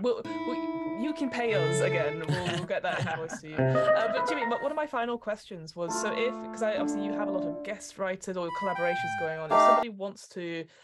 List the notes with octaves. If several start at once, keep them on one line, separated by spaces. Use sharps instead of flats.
D#4 E4
C#3 A4
C3
D#5
D#5
E5
B4
F5
A#5
A3 F4
D3
B5
G5
A3 D#4 G4 F5